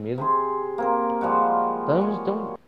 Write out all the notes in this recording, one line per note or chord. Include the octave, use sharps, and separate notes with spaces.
C3 G#4 C6
A#3 C4 A#4
F3 G3 G#3 F#4
C#5